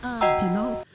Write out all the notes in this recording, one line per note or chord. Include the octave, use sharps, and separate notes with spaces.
F#4 D#5 F#5 G5 A#5 E6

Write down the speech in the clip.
嗯，然后